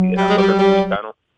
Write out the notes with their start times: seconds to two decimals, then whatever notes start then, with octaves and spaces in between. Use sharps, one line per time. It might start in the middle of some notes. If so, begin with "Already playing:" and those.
Already playing: F#3
0.16 G3
0.27 G#3
0.38 G3
0.59 G3